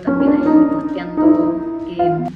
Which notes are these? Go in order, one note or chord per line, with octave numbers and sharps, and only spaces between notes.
C#4
C#4
D4
D#4
D#4
E4
F4